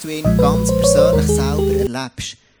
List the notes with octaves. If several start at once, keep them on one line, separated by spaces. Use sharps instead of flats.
B1 A#2 F3 G#3 D#5
B4
B4
C5
C#5
C5
D#2 D#3 G#3 A#4
G#4
G4